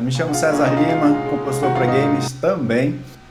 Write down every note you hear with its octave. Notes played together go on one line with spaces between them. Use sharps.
A#2
F#5
G#3 F4 F5
A#2 C#4 C#5
D#4 D#5
A#2
F4 F5
G#3 F4 F5
G#3
G#3
G#3
D#3 F#4 F#5
F4 F5
G#2
D#4 D#5
A#3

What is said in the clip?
Me chamo César Lima, compositor para games também.